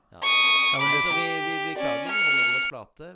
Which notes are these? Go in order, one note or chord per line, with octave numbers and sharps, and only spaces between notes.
C#6 D#6
B5 D6
G4
C#4 D5
F6 C#7